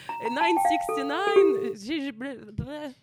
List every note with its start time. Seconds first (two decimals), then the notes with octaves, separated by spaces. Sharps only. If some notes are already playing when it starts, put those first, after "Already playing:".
0.09 A#5
0.25 A#5
0.41 A5
0.57 G5
0.65 F5
0.89 A4
1.27 A4
1.36 G4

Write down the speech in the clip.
э, 969, э, жи- жи- бля- бля.